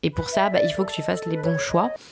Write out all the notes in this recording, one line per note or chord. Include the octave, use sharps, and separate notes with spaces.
B4
E5
D5
A4
D#5
A4
B4
C#5
D#5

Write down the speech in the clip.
Et pour ça, bah, il faut que tu fasses les bons choix.